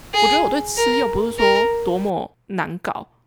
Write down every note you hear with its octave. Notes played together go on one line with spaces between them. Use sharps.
G#4
A#4
A#4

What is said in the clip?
我觉得我对吃又不是说多么难搞，